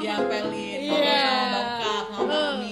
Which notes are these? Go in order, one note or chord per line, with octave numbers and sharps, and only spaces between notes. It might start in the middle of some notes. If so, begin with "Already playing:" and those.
B3 C4 F4 G#4 C5 F5
A2 D3 B3
F#3 C4 D#4 E4 A#4 C#5
G#4 A4
G#3 A3 B3 F#4 G4 A4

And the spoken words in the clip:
diapelin Iya. bokap sama mami.